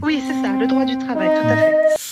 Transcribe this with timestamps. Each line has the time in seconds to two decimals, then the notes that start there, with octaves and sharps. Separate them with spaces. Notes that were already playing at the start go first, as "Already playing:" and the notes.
0.11 C4
1.16 D#4 D#5